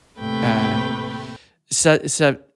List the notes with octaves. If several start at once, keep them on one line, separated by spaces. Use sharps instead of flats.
D#2 A2 C3 A3 B4 G5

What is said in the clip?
euh, ça, ça,